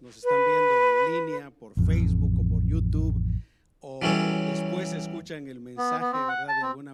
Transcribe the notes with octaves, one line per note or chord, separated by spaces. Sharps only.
B4
A1 F2
E3 F#3 G3 C#4 A4 C#5
B3
B3
C4
F#5
A5
C4